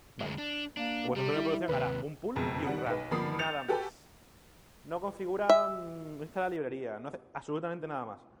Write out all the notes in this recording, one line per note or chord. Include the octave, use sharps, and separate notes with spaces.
D2 G#3
D4
A#3 D4
C3 G3
E4
D#2 C3 B4
F#1 F2 B2 G#3
D#3 G3 F#5
B1 D#4 B4
G1 F3 A#3 B5 D#6 C7
G6 A6 C#7 E7 F7
F#4 G4 A4 B4 G#5
E5